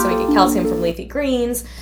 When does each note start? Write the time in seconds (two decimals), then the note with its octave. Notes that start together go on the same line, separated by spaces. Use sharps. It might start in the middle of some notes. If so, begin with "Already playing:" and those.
Already playing: A#3 D#4 F4 G4
0.11 A4
0.28 D4
0.47 A#3
0.65 A4